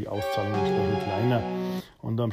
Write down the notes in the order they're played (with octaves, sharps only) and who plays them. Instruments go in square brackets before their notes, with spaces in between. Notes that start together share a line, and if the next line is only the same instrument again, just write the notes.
[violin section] G4 C#5 G5
[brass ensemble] C#3 G4 [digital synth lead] F#3 [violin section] F5 G#5
[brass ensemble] B2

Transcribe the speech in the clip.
die Auszahlung entsprechend kleiner. Unterm